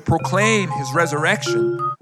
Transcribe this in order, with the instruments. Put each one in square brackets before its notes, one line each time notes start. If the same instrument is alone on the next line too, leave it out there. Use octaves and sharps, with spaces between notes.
[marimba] C3
C6
G#5
D3
D3
F4
D#6